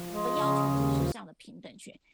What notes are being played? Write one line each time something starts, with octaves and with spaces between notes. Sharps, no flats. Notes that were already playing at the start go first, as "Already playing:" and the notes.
Already playing: F3
G#3
C#3
D#2
F3